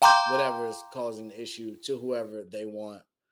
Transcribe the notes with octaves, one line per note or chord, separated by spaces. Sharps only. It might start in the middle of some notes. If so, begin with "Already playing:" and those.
F5 G5 A#5 C6 D6 G6